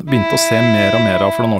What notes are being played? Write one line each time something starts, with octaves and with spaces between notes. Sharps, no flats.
E4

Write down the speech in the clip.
begynte å se mer og mer av for noen